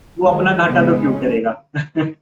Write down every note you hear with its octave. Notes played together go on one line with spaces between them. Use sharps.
D#3 F#3 G#3
A2 C#3 E3 F#3 G#3 B3
F3 C#4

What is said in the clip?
वो अपना घाटा तो क्यों करेगा?